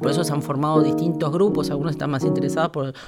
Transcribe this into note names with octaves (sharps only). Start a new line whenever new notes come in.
D#3 A#3 D#4 G#4
D#3 A#3 D#4 G#4
D#3 F#3 C#4
D#3 F#3 C#4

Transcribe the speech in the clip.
Por eso se han formado distintos grupos. Algunos están más interesados por